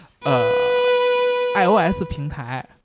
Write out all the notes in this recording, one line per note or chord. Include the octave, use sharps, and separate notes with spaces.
B4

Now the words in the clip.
呃 iOS 平台